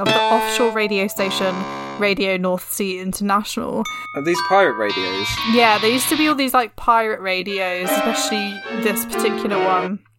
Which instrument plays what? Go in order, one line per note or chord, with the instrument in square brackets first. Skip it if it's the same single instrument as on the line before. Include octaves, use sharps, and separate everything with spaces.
[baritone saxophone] A3 [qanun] E5 A5
[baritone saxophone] C#2
[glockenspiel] D#6 C#7
B5 D6 G6
[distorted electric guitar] F5 A#5
[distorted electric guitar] B3 D#4 [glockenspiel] C#6
[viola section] C#5
C#4 D4 C5 D#5 E5 G5
G5
A#3 A4 C#5
A3 F4 G4
D3 E3 F#3 A#4 D#5 F#5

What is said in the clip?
of the offshore radio station Radio North Sea International. Are these pirate radios? Yeah, there used to be all these like pirate radios, especially this particular one